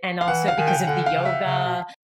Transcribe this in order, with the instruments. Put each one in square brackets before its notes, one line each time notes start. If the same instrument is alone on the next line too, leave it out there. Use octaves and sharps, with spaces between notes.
[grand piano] F5
[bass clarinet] E3 [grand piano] F#5
[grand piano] F5
[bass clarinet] D#3 [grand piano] G#5
[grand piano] G5
[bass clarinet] C#3
[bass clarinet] D3 [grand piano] F#5
[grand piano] F5
[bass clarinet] C#3
[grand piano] E5
[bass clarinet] C#3
B2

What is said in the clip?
and also because of the yoga,